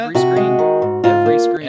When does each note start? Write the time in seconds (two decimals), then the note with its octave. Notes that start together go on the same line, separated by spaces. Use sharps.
0.15 C3 F#4
0.36 G#3
0.59 D#3
0.82 G#2
1.04 G#2 F4
1.26 A#3